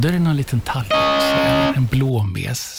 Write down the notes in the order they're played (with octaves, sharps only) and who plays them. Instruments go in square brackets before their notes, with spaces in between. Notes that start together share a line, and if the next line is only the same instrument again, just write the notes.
[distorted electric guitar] C#4 D#5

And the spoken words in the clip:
då är det någon liten talgoxe eller en blåmes